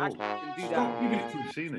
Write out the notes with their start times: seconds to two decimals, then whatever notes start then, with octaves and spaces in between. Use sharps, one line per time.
0.19 G#2 F#4
0.62 A#2 G#4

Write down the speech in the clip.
actually can do Stop that. giving Yeah, it to him. we've it.